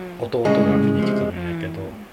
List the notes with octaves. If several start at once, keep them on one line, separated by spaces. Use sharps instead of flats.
C2 A2 C#3 G#3
C3 F3